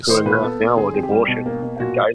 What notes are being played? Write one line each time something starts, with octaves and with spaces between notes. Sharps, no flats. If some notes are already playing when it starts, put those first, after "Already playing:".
D#3 C5
A#2 B4
B3 A4
B3
D3 G#4
C4
G4
G3
B2
A#3
B2
A#2 F#4